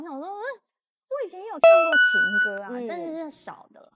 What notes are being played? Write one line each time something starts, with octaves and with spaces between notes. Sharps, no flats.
E5
F#6